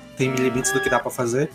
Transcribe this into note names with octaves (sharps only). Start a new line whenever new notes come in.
A#3 E5
G4 G#6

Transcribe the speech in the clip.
tem limites do que dá para fazer.